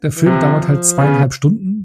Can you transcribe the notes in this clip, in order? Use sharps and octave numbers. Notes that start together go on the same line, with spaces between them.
E3
C3 F3
F3
C#3 B3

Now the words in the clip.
Der Film dauert halt zweieinhalb Stunden.